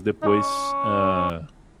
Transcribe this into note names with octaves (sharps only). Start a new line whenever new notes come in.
D#4
C#4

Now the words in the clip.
depois, uh,